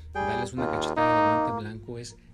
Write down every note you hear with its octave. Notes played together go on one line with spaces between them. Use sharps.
G3 G#4 G5
D#2 F4
A#3 D#4